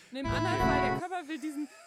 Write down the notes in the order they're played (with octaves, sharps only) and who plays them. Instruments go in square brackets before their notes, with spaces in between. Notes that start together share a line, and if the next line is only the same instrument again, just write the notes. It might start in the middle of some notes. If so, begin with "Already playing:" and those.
[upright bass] E2 A2 [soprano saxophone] E4
[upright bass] D#1 E2 [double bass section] C#3 A3 [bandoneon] F#4 B5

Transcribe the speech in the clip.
Und im anderen Okay. Fall, der Körper will diesen,